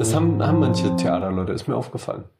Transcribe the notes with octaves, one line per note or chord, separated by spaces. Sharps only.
G#2
F3
C4